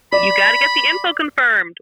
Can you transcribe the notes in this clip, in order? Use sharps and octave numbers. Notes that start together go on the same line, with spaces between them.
D5 B5